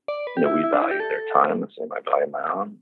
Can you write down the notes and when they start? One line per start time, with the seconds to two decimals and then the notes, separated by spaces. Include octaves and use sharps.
0.08 D5
0.27 B4
0.37 G4
0.46 E4
0.64 E4
0.73 D4
0.82 E4
0.91 G4
1.00 A4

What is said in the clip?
you know we value their time the same I value my own.